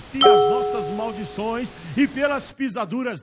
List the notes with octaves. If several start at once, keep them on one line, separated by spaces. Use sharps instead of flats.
G#4 F#5 E6 G7